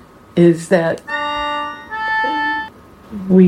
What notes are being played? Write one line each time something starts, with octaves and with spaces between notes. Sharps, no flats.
D4 A#5
A4 A5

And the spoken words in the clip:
is that we